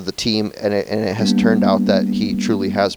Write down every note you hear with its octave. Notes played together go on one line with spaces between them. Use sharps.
G3 A#3 B3 D4